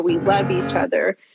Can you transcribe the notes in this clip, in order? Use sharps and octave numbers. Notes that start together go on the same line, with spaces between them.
F#1
F#1
C#3
C#3